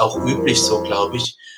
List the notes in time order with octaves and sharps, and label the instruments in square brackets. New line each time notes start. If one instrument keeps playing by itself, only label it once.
[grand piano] F2 E3 G3 C4 G4 [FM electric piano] C5
[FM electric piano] C5
A#4
C5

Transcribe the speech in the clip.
auch üblich so, glaube ich,